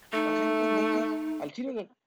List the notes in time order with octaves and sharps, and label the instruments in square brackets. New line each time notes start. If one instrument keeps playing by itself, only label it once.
[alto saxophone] A3 [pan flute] D#4